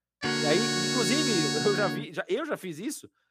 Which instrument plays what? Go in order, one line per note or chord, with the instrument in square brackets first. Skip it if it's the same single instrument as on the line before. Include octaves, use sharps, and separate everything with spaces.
[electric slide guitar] D3 A#3 [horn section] F#4 [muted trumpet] C#5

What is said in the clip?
E aí, inclusive, eu já vi, já, eu já fiz isso,